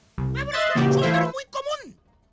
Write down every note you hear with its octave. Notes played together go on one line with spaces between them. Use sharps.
C2
D#5 E5 C6 F#6 A6
A#2 C#3 E3 A#3 F#4 G4
E3 A3 E4 F4 C5 E5